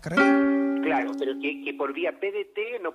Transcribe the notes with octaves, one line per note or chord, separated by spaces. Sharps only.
C#4 G4